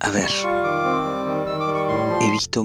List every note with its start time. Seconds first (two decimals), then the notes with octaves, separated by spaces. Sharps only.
0.22 G3 C#6
0.43 F4
0.64 D#3 D6
0.85 C4
1.05 G3
1.26 D#3
1.47 D#3 E6
1.60 D6
1.67 G3
1.74 C#6
1.88 A2 C6
2.09 F3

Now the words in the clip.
a ver, he visto